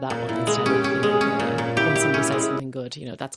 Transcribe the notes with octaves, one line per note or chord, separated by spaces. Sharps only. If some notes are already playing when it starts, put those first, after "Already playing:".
Already playing: C#4
A#2
A#2 E4
G#3
C#4 G4
C#4
G#3 G#4
C#4
A#2
A#2
E4 G4
G4
C#4 E4
G#3